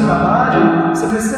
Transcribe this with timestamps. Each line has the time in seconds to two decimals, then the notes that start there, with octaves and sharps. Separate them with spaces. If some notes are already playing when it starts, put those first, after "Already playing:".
Already playing: D#3 G#3 C#4 F#5
0.51 E3 G#3 C#4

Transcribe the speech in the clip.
trabalho, você precisa